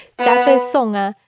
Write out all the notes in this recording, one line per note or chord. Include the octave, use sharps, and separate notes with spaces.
B3